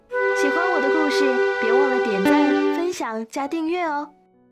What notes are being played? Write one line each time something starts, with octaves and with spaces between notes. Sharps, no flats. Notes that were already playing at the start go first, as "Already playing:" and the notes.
G4 B4
D4